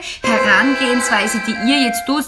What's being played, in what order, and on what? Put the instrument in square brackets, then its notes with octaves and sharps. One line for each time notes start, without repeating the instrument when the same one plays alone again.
[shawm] E4 [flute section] B4 G#5 C6 [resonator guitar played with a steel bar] C5 [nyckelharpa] G5
[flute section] F5